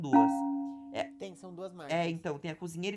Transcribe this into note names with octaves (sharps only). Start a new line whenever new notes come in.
C#4 F5 A#5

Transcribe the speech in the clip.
duas. É, tem, são duas Martas. É, então, tem a cozinheira